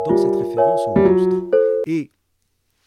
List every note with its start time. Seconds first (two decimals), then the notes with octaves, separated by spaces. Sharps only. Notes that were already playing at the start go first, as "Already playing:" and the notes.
Already playing: A#4 C#5 E5 G#5
0.09 G3 F4
0.57 A#4 C#5 E5 G#5
0.96 G3
1.04 F#3 F4
1.53 A4 C5